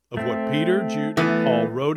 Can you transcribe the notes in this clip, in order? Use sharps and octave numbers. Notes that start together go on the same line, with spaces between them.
A3 C4
E3 A3 B3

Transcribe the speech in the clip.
of what Peter, Jude, and Paul wrote